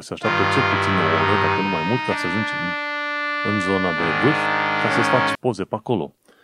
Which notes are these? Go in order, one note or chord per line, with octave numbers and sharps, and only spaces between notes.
G2 D#3 F4
E4
D#4
D4
G#2 D#3
C#4